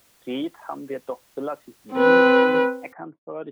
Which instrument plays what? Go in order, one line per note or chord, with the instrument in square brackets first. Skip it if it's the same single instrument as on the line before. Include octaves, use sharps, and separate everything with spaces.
[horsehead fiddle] C4 B4